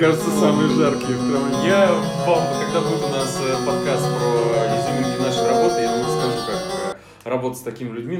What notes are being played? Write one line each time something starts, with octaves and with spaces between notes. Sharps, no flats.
B2
G#3
G#3
B2
B2
B2
B2
B2
C#3
G#3
G#3
C#3
E3
C#3
B3
G#3
D3
F#3
F#3
E4
F#3
B3
F#3
D3
B3
F#3
C#3
C#3
F#3
B3
F#3
F#3
A#3
A#3
A#3
F#3
D#3
D4
D4
F#3
G3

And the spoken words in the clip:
кажется, самые жаркие в трамвае. Я вам, когда будет у нас э, подкаст про изюминки нашей работы, я вам расскажу, как э, работать с такими людьми.